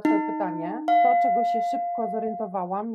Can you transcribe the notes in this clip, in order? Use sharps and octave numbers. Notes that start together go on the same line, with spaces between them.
D#4
F5